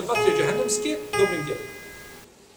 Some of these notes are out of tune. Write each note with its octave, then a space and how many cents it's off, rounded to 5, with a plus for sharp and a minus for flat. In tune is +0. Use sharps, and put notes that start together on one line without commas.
G#4 +25
G#4 -25